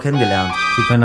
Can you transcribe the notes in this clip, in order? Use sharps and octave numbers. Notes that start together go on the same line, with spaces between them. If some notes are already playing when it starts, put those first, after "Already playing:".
F#5 G#5
D6 D#6 G6 B6